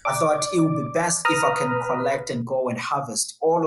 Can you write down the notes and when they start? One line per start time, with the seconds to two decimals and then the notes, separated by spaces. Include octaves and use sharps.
0.05 D5 D6
1.25 B4 A#5 D#6 F6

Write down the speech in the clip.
I thought it would be best if I can collect and go and harvest all